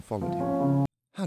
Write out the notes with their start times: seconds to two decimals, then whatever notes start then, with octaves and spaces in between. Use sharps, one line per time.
0.21 F3
0.40 C#4
0.60 C#3